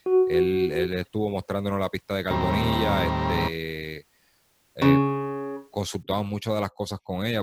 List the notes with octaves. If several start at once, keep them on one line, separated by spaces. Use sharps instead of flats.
F#4
D#2 A2 G3 C4 A#5
C#3